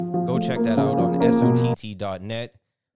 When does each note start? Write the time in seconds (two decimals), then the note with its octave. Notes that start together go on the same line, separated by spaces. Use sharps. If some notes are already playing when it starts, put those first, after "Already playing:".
Already playing: F3
0.14 F3
0.34 A3
0.56 A#3
0.77 C#3
0.99 F3
1.20 A#3
1.42 B2